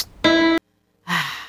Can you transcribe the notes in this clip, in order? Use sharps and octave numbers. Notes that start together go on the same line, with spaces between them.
E4